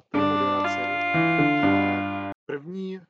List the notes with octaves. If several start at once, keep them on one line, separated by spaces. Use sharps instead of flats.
G2 D4
F4
E3
D3
G2